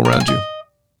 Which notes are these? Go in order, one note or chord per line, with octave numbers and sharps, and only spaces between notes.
A#4
F5
G#5
D#5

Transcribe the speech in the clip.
around you.